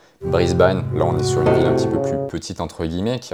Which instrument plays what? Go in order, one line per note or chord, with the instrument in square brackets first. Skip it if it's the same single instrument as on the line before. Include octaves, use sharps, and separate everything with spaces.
[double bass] F1 G#2 [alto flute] G4
[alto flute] F#4
[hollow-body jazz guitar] A2 A4 D#5 [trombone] C3
[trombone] C#3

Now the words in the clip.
Brisbane, là on est sur une ville un petit peu plus petite entre guillemets, qui